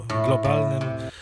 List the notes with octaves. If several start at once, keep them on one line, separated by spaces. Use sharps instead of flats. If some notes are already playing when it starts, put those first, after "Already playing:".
A2
A2
C3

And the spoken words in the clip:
globalnym